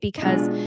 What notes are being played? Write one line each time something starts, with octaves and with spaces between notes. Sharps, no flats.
D#4
B2 G#3 D4 F4